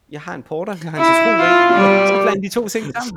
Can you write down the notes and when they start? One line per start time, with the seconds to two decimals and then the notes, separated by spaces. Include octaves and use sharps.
0.98 E4
1.39 F4
1.74 G3